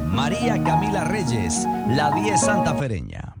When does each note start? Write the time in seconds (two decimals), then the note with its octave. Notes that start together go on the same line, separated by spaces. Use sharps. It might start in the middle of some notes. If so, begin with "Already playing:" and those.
Already playing: D#2 D#5
0.13 A#3
0.31 D#5
0.41 D#3 F#5
0.65 A#5
0.70 D#2 G#5
0.84 G#5
0.99 D#2
1.27 A#3
1.55 F#3 F#5
1.64 G#5
1.73 F#5
1.84 G#2
2.02 G#5
2.12 D#4 A#5
2.31 G#5
2.41 A#3 C#5
2.50 D#5